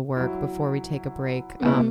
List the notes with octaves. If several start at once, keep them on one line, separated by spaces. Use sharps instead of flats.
F#3 E4
B2 G#3 B3 E4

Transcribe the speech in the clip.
work before we take a break. Um,